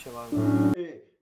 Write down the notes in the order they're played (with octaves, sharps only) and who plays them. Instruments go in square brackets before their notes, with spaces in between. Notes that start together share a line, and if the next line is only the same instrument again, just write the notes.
[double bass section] A2 F#3 C#4 [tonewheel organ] D4